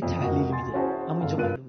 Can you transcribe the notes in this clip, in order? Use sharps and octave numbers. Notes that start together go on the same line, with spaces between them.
F2 C#3
C#2 F#4 A#4
G#5 C6 A6
C#4 E4 F#4 G#4 C5 A5
G1 A4 F5
G2 F4 A#4 B4 F#6 D#7